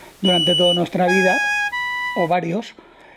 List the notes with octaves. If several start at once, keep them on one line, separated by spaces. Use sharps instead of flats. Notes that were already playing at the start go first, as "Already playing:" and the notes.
F#7
G#5
B5